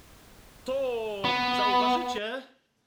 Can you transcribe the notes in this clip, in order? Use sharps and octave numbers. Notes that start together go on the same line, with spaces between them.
B3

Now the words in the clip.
to zauważycie,